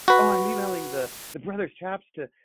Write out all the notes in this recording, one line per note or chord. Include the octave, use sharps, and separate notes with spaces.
F#4 B4